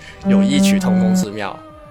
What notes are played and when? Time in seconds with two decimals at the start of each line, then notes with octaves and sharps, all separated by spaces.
0.23 G3
0.52 G3
0.82 F#3